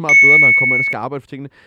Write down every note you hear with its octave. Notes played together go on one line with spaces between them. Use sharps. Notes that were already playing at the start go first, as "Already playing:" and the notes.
C#7